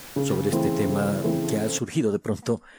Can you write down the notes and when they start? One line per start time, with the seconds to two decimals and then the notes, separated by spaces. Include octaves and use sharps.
0.16 C#3
0.52 E3 A3 C4 E4
0.88 C#3
1.24 E3 A3 C4 E4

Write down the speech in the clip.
sobre este tema que ha surgido de pronto